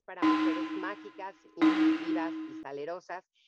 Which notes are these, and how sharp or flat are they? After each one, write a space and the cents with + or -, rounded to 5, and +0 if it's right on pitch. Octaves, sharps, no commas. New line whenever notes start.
D#4 +25
D#4 +30